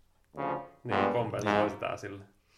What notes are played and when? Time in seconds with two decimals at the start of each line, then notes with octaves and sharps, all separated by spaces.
0.35 D2 C#3 F3
0.90 G2 A#2 F3 G#3 B3
1.45 C2 G#2 C3 F3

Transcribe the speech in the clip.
Niin, kompensoi niin. sitä sille.